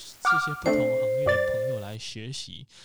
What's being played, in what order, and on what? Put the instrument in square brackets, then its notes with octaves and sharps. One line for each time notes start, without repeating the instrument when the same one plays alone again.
[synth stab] F#5 D6 F6
[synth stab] A3 C4 D4 [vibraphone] C5
[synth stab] F#2 D5 A6